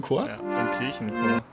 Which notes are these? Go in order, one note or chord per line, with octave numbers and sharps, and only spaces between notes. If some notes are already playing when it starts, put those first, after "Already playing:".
G3 D4 F4
A#3 F4 C5